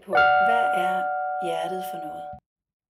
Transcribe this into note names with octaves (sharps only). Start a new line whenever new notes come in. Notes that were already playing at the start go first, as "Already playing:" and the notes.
D5 F#5 F6